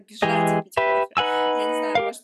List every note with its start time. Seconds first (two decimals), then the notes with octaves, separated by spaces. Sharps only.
0.22 E3 G#3 G4 G#4 D#5
0.77 G4 B4 E5
1.17 D#4 B4 F#5 G#5 E6
1.95 G4 A#4 F5